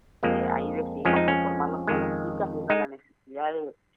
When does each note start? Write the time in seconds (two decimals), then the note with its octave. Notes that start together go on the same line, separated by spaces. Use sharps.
0.23 F2 F3 G#3 A#3
1.05 F2 F3 G#3 C#4
1.16 D#4
1.28 C#4
1.87 F2 D#3 G#3
2.70 G#3 D#4